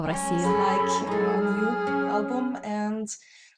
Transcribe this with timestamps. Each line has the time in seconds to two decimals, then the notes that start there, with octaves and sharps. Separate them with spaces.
0.11 F#3 C#4
0.44 F#2 G#4 A4 B5
1.07 G#3 D#4 E4 G#4 A4
1.40 F6
1.87 C#4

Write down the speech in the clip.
в Россию.